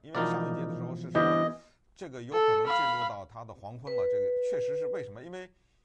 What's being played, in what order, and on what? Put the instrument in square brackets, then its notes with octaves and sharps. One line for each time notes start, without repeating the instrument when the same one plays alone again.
[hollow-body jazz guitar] B2 E3 F3 [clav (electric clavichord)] D#4 A#4 D5
[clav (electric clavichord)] G2 C3 [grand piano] E3 D6 G6 [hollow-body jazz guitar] B3 [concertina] D#5
[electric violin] A4
F5 B5
[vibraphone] B4